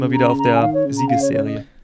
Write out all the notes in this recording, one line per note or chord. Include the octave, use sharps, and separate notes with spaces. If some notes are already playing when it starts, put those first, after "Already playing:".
Already playing: C#3
A#5
A#5
G#5
D#3 F5
C#5
C#3
A#5
F5
C#5
C#5
D#5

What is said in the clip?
wir wieder auf der Siegesserie.